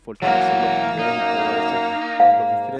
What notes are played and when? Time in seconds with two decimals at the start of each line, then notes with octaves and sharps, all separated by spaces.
0.22 E3 F#3 A#3 F#4
0.99 F#2 D#4
2.20 G#2 F5